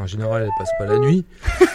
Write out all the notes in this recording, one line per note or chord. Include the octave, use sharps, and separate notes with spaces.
C#5
A5
E5
G#4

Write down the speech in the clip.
En général, elle passe pas la nuit.